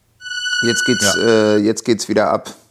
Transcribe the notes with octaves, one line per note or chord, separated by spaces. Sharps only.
F#6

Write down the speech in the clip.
jetzt geht's, Ja. äh, jetzt geht's wieder ab.